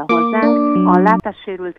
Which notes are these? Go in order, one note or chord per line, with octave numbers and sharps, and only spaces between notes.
A#3 D6
D4
F#3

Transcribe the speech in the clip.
hozzánk. A látássérült